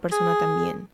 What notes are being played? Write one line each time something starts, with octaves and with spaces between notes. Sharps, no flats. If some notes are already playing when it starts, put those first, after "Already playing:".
G#4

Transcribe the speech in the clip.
persona también.